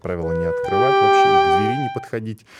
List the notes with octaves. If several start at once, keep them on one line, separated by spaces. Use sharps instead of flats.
B4
G4 G5